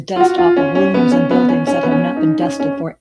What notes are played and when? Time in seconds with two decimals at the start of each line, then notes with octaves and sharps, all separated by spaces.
0.16 F4
0.20 F#4
0.38 F4
0.56 C#4
0.75 C#4
0.94 B3
1.11 C#4
1.31 B3
1.48 C#4
1.67 C#4
1.83 B3
1.91 C#4
2.16 D#4
2.41 C#4
2.60 C#4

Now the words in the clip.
dust off of rooms and buildings that have not been dusted for